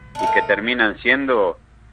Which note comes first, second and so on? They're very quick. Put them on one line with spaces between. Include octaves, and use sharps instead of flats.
D4 D#4 A3 A#4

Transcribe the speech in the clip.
y que terminan siendo